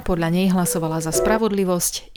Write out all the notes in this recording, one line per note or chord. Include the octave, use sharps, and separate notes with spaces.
G#3
B4
F4 F#4 B4 C#5 E5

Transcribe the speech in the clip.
podľa nej hlasovala za spravodlivosť,